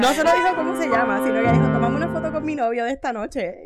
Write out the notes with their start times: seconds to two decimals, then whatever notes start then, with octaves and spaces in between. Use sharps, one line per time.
0.24 E4 B4
0.56 C3
0.91 C#6 D#6
1.44 D#2 A2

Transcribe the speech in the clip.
No se lo dijo cómo se llama, sino que dijo, tomamos una foto con mi novio de esta noche.